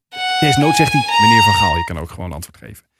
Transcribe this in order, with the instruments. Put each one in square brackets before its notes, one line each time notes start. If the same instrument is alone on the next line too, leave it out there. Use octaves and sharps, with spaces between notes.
[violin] F#5
G#5
A#5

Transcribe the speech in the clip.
Desnoods zegt hij: Meneer Van Gaal, je kan ook gewoon antwoord geven.